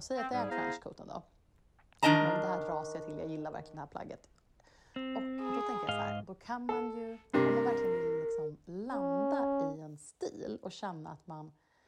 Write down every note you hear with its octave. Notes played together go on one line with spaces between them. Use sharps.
C4
G#2 G3 G#4
B3 E4 G#4 C5 F5 A#5
D#3 D4 A#4 D#5 A5 A#5
C4
G#4
G#2 D#5 F5
A4
G2 C3 A#4
C#4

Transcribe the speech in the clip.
Säg att det är trenchcoaten då. Man bara, men det här rasar jag till, jag gillar verkligen det här plagget. Och då tänker jag så här, då kan man ju, om man verkligen vill liksom landa i en stil och känna att man